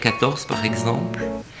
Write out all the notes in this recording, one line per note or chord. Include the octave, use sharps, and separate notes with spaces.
C#6 C#7 D#7
A3 A#5
A#2 F#3
A3 C#4 A#4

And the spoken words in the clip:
14, par exemple,